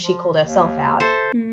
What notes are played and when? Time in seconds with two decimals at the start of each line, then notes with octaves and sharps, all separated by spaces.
0.02 F3
0.41 D#2
1.00 A4 C5 E5